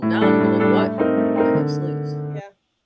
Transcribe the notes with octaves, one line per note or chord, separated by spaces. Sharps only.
A2
G3 D4 A4
A2
G3 D4 A4
A3
C4 D#4 A#4
A3
C4 D#4 A#4
D3